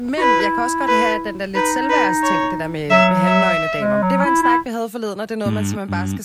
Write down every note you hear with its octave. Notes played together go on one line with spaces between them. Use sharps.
F#4
E4 B4
B4
D#4 B4
B4
C#5
F#3 E5
E5
G#3
F#3
E4
E4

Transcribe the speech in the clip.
Men jeg kan også godt have den der lidt selvværdsting, det der med halvnøgne damer. Det var en snak, vi havde forleden, og det er noget, man simpelthen bare skal